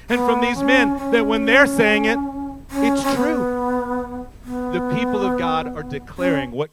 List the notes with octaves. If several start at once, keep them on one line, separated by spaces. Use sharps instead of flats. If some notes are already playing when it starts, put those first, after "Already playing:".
B3
C#4
C#4
C#4
C#4
B3
B3
C#4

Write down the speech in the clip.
and from these men that when they're saying it, it's true. The people of God are declaring what